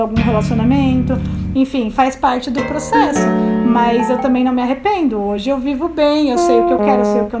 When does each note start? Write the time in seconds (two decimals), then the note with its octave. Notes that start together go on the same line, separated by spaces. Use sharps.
0.16 G1 D2 B2 F#3
2.57 D#2 C5 B6
2.94 D4 B4 G#6
3.16 F#3 A3
3.99 A5
4.19 G5
6.36 F4
6.79 G#3